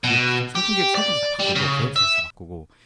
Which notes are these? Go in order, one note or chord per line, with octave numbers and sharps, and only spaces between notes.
B2
G4
D5
G3
C#3
E5